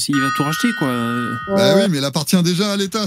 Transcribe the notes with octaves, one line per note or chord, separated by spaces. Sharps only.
D#6 F#6 A#6
F6
G3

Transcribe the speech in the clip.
Il va tout racheter, quoi. Bah oui, mais elle appartient déjà à l'État.